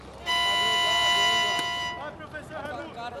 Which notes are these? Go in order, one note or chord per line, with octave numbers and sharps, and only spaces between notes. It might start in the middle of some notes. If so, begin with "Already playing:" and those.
F4 B5